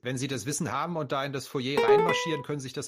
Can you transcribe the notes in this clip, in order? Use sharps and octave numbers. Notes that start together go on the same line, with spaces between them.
A#4
G#4
A4
B4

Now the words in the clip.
Wenn Sie das Wissen haben und da in das Foyer reinmarschieren, können Sie sich das